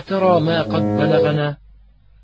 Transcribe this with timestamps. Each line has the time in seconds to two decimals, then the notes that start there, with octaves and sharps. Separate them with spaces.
0.09 A2
0.15 G#2
0.29 A2
0.44 A2
0.59 G#2
1.04 E3
1.19 D3